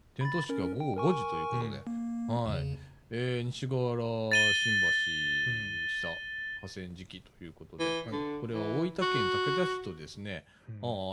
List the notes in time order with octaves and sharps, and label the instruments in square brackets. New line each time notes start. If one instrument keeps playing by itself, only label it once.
[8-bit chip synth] B5 A6
C#4 A#4
G5
A#4 G#5 C#6
A#3
E2 C#3
[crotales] A6 D#7 G7
[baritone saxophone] E3
D3
E3
F#4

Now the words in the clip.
点灯式は午後5時ということで、はい。えー西河原新橋下、河川敷ということで、はい、これは大分県武田市とですね、うん。